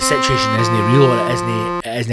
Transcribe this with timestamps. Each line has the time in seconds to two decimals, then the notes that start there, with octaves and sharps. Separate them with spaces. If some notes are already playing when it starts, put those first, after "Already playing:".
Already playing: C4
0.58 F3
1.29 F3